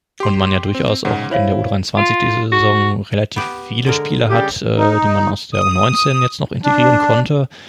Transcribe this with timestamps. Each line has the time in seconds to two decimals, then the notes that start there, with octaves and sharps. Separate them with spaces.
0.20 G4 C6
0.75 C4
1.05 G#2 C#3 F#5
1.31 E4 C5 C#5 F5
1.97 F4
2.52 F#4
3.36 B3 G4 B4
3.86 D3 G#3 A#4
4.31 C#3 G3 G4
4.77 D#4
5.53 D#6
6.64 D4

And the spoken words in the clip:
und man ja durchaus auch in der U23 diese Saison relativ viele Spiele hat, äh, die man aus der U19 jetzt noch integrieren konnte.